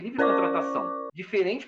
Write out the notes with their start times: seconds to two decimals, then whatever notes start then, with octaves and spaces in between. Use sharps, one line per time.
0.18 C#4 A#4 C5 D5 C#6 D6